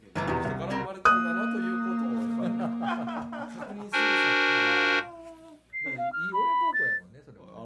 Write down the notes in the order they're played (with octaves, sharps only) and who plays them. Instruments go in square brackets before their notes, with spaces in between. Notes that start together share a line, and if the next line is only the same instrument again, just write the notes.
[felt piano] G1 [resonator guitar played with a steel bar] D#3 E3 A3
[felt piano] E2 G4 [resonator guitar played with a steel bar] C3 D#3
[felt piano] C2
[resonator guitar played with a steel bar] C#3 C4 A#4
[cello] A#3 [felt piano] D#6 F#6
[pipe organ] D4 F#4 A#4 C5 G#5
[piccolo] C7
F5
F6
B5
A6